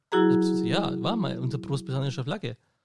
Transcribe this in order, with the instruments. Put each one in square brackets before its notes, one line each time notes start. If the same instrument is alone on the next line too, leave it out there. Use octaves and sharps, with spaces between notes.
[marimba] F#3 E4 F#4 G#4 A#5